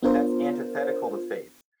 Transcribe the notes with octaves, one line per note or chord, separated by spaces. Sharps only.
B3 D4 F4 A#4 C5